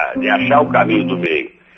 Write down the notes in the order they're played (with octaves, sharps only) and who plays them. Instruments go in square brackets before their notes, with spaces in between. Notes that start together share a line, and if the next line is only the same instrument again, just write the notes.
[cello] G3 [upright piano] C4
[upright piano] B2
[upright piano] B2 [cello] F3
[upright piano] C4